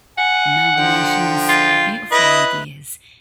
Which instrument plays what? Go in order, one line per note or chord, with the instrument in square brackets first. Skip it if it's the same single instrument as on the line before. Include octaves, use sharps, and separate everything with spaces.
[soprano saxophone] F#5 [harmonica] G#5
[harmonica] D3 F3 G5
[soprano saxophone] F4
[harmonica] E4 D#5 [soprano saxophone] B4